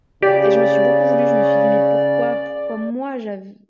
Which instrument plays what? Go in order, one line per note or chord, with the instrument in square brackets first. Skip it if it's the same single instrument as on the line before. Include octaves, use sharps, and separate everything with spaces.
[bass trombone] C#3 [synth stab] G4 [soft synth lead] D5